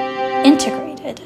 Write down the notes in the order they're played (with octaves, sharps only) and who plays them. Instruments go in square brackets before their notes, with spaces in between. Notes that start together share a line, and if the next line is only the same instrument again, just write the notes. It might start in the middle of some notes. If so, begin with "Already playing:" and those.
Already playing: [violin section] C4 G4